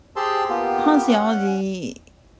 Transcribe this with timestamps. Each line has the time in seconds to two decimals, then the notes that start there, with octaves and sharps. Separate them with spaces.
0.16 G4 G#4 C5 A5 C6 E6
0.49 A#3 B3 F4 G4
1.08 C#4 F#5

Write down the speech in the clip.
阪神・淡路